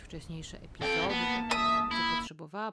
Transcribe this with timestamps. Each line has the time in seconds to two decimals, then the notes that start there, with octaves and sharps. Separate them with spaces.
0.81 F2 A4 G5
1.10 A#3 B3 A5
1.51 E5 D#6
1.91 A#3 E4